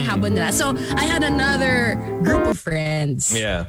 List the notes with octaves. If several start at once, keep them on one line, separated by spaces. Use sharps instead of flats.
A1
A3
A1
C3
D2
D#3
D2
F3
A2
C4
G4
D3 D#4
F4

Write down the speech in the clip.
yung habon nila. So, I had another group of friends Yeah.